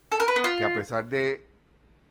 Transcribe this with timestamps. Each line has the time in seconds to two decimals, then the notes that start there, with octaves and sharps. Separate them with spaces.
0.12 A4
0.20 A#4
0.28 B4
0.36 B3
0.44 F4